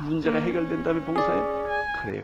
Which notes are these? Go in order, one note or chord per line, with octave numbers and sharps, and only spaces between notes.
A#3
C#4
G#4 D5
G#5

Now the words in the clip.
문제가 해결된 다음에 봉사해요. 그래요.